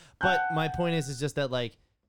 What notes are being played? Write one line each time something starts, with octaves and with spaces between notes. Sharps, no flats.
F#5 G5 A5 F#6 G6